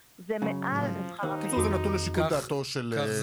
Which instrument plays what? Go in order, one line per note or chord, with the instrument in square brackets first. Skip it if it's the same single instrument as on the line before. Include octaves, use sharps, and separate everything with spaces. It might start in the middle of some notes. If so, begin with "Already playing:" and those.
[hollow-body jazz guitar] F#2 C#3
[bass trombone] F3
[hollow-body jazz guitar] D#2 [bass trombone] D#4 [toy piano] A#4 C5
[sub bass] F2 [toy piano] F#4 G#4 A4
[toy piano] G#4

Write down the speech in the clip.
זה מעל mm. לשכר המינימום. קיצור, זה נתון לשיקול דעתו של,